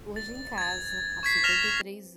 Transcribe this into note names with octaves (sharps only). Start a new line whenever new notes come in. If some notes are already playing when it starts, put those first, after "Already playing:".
A6
G#6 A6
C#6 G#6 B6 C7
F6 A#6 E7 F7 G7